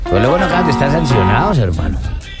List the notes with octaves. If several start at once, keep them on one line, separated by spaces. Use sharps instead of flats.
F4
D#4
C#4
C4
C#3 F#3 A#3
C#3 F#3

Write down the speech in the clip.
Pero luego no acaban de estar sancionados, hermano.